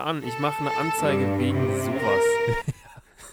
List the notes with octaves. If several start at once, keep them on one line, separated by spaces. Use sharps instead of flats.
A4
A4
G2
C3
A#4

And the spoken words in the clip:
an? Ich mache eine Anzeige wegen sowas.